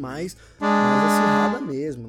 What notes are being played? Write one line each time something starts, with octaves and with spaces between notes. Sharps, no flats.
G#3 D4